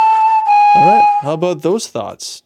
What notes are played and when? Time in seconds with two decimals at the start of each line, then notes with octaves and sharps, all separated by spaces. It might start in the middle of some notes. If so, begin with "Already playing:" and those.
Already playing: A5
0.47 G#5